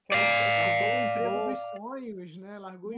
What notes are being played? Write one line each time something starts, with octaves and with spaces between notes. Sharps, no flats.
D5 F5